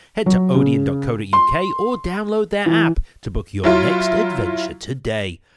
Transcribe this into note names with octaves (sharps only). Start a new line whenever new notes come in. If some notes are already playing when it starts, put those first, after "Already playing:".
F#3
C#3
C6
E3
F#3 E4 F4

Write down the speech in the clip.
Head to odeon.co.uk or download their app to book your next adventure today.